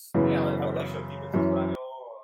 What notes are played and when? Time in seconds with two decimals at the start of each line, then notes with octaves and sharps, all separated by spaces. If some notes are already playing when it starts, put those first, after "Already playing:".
0.14 F#2 C#3 E3 B3 E4
1.34 F#2 E3 C#4 E4